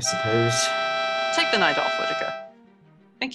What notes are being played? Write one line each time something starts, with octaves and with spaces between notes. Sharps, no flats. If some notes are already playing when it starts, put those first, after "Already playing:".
E5 G5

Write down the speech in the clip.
suppose. Take the night off, Whittaker. think